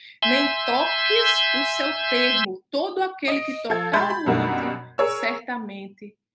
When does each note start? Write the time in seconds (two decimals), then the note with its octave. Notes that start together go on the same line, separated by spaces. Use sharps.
0.23 E5 G#5 C6 E6 G6
3.28 D#5 D7
3.70 F3 A4 F5 G#6
3.93 G#3 E5 B5 C6 G6 A6
4.10 B5
4.26 F#2 B2 D#3 G3 D4 F#4
4.98 G#4 A#4 C#5 E6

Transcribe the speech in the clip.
nem toques o seu termo. Todo aquele que tocar o monte certamente